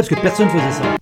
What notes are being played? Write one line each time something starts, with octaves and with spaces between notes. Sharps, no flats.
G#3 G#4
G#3 A#4
D3 E3 A3
D#3 G3 G#3 F4